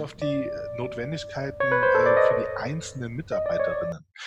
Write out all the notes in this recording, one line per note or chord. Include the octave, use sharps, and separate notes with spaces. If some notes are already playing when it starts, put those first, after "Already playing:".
D5
C#5
B4
C5
A4
D5
D#5
D#5
D5
C#5
D5